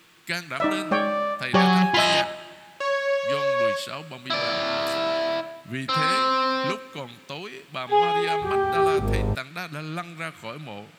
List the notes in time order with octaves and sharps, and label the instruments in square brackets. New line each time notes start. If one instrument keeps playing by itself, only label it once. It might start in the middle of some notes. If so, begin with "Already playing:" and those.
[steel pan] D#4 D5 E5
[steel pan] G#3 C#5 G5 [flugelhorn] D5
[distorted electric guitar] F#3 [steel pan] G4 C#5 D5 [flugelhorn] G#5
[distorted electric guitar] F4 D#5 [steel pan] E5 B5
[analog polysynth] C#5
[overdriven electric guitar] E4 D5
C4
[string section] G#4
G4
G#1